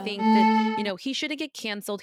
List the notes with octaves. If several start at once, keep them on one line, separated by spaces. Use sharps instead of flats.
A3 A4